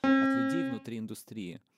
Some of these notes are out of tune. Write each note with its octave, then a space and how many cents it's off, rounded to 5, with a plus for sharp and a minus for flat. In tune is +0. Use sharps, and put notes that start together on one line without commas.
C4 +45